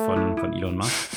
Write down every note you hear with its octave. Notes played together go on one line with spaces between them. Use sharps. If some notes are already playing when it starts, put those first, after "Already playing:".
Already playing: A3
E4
E4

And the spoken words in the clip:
von, von Elon Musk.